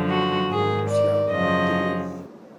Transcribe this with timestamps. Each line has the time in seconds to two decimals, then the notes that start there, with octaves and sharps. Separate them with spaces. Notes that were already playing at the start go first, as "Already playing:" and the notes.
Already playing: F#2 D3 F3
0.09 F#4
0.49 G#2 D#3 G#4
0.89 D5
1.29 F#2 C#3 F3 D#5